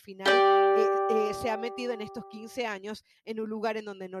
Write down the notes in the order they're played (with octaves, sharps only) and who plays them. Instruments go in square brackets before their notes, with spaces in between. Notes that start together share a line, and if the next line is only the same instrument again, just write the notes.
[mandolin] G4 D5